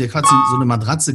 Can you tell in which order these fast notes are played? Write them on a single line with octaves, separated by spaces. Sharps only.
C#6 A5 D#6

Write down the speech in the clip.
der quasi so eine Matratze